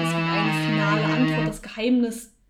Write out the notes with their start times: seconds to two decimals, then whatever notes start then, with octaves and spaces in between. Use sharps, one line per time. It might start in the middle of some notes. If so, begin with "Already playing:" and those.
Already playing: E3
0.44 D#3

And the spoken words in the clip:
es gibt eine finale Antwort, das Geheimnis